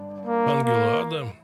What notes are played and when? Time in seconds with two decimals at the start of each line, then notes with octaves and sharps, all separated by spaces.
0.26 A#3
0.64 A#3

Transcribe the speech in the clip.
Ангелы Ада,